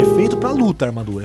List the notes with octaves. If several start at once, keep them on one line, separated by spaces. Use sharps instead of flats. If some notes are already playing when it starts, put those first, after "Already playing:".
Already playing: A#2 G#3 G4 G#4